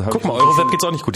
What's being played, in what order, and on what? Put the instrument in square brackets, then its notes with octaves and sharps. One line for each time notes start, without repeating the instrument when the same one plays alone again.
[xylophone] C6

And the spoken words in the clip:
Guck mal, Euroweb geht's auch nicht gut.